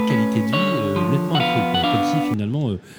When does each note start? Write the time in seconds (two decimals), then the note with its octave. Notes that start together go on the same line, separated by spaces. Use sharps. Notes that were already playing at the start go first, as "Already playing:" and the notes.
Already playing: A3 B4
0.10 C#4
0.53 D3 C#5
0.96 F3
1.35 F#5
1.40 B3 F5
1.74 F#5
1.84 D4 F5